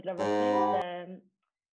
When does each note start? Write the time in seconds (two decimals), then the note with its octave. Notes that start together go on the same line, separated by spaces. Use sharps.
0.19 G#2
0.52 G4 F#5 B5